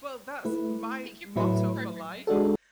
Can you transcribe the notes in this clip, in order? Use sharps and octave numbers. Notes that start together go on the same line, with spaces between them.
A3 E4 B4
A2 F#3 A3 E4 B4
G#3 D4 F#4 A4